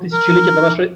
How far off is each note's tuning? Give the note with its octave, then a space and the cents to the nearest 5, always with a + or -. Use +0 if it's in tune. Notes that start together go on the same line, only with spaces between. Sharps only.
A#4 -10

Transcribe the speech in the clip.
тысячелетии до нашей